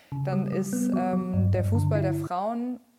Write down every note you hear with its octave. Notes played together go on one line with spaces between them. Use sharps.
C#3
G3
G3
B3
F#3
F#3
G2
G2
D3
E4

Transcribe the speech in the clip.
dann ist ähm, der Fußball der Frauen